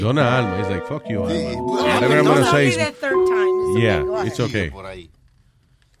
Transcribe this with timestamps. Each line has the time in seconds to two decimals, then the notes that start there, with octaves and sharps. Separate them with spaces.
0.20 B3 A#4 D5
1.04 F#3 A3 B4 D#5 E5
1.52 B3 C4 F#4 E5 A5 A#5
1.99 C4 D4 D#4 F#4 A#4 C5
2.46 B4
3.11 F#4 C6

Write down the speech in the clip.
Perdona, Alma. He's like, fuck you, Alma. Sí. Whatever I'm gonna It's say. It's Yeah, okay. It's okay.